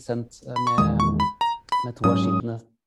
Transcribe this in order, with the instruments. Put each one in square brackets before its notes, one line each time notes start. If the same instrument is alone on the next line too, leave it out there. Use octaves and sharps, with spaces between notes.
[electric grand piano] B5
C#6
[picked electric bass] E2 D#3 G#3 [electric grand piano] D#6
[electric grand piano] C#6
B5
A#5
B5
[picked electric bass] G#2 F#3 C#4 [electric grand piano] D#6